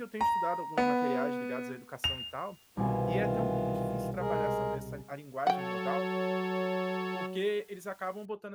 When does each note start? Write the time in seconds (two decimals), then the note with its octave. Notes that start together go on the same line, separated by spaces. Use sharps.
0.21 A#5
0.78 B3
2.04 F7
2.77 C2 B2 D#3 E3 F4 G#5
4.19 G#3 G#4 A#4
5.47 F#3 A4 C#5 F#5 G5